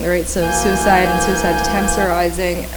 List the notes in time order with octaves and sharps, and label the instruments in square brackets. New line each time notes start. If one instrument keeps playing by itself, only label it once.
[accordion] D2 E3 A#3 G#5 G6